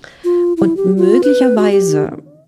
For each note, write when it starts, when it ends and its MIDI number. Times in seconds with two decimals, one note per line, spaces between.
0.24 0.53 65
0.57 0.76 64
0.77 0.93 67
0.97 1.21 65
1.23 1.55 71
1.58 1.68 66
1.72 2.03 67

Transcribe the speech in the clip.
Und möglicherweise